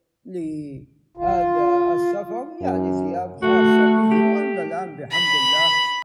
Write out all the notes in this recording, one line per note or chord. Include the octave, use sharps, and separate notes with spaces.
F4
F#2
A3 F#4
G4
B5